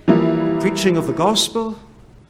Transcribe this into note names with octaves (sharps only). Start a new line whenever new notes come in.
E3 F3 G3 A#3 E4